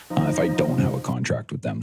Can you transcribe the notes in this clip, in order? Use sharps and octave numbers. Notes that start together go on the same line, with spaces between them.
F3 D#4
F3
C3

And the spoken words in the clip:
uh, if I don't have a contract with them.